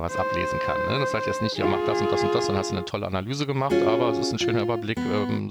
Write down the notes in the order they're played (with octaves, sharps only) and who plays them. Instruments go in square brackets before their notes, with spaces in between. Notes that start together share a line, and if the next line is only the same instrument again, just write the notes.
[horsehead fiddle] C5
F4 G#4
[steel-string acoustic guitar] C#4 F4 F#4 G#4
F4
B3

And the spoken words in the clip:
was ablesen kann. Ne? Das heißt jetzt nicht, ja, mach das und das und das, dann hast du eine tolle Analyse gemacht, aber es ist ein schöner Überblick, ähm,